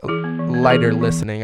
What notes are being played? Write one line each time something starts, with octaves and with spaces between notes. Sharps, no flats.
E3 E4 G#4
B3
E3
B3
A#4
E3 E4 G#4
B3
E3